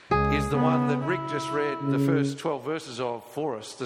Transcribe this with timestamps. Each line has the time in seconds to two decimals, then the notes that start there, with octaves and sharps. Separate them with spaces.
0.11 C#2 G#4
0.53 C#3 B3
1.05 E4
1.81 C#3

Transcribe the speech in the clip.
is the one that Rick just read the first 12 verses of for us, the